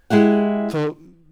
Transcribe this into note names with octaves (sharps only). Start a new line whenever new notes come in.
G#3 E4 G4 F#5